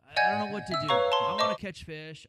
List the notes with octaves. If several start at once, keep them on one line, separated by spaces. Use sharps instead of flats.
D5 D#5 F#5 G#5 G6 G#6
E5 E6
B4 C#5 F5 A#5 C#6
A5 C6
C5 D#5 A5 C#6 D6